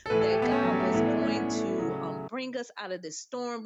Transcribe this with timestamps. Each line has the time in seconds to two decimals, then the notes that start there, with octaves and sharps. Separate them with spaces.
0.06 A4
0.10 A2 E3 B4
0.21 A4
0.31 G4
0.42 B3
0.52 C#4
0.63 F#3
0.72 G3
0.80 A3
0.93 A2 E3 B3
1.07 D4
1.22 C#4
1.36 B3
1.50 A3
1.64 A3
1.78 C#3 F#3